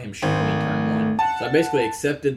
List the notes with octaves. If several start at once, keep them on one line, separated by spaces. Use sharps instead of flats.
G#1 C5
A3
F#5 A5